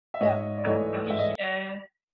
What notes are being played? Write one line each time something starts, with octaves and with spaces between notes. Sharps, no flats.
E5
G#2 C#5 D#5
D5
E3 A3 C#5 D#5
G#2 E5
D#5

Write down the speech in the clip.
Ja. Aber wirklich äh,